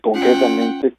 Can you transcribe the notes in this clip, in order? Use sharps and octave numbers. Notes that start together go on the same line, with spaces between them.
C#4 F4 F#5 G5